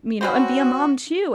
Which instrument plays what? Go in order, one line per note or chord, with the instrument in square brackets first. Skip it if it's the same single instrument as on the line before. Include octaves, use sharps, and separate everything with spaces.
[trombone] C4 [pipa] C#4 B4 C5 [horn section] F#4